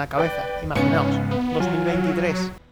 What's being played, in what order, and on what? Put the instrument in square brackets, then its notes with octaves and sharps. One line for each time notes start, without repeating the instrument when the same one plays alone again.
[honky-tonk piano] B4 D5 G5
[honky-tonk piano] B1 B3 C#7 [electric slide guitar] G#2 C#3 [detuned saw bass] C#4
[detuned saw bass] B3
[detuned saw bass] F#3 [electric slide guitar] F4 [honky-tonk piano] G#5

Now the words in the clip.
la cabeza, imaginaos, 2023